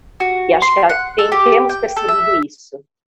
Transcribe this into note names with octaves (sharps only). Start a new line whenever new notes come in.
F#4
C6
F#5
A4
G4
G5
A4
E5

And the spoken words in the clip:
E acho que tem, temos percebido isso,